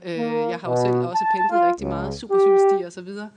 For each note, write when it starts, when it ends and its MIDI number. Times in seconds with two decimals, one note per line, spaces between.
0.17 0.53 58
0.66 1.03 47
1.14 1.47 81
1.50 1.69 65
1.80 2.12 37
2.32 2.76 67